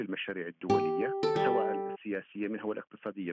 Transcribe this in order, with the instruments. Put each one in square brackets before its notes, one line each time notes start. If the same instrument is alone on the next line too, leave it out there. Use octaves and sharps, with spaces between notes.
[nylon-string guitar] G4
[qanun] A4
G3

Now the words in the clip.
المشاريع الدولية سواء السياسية منها والاقتصادية.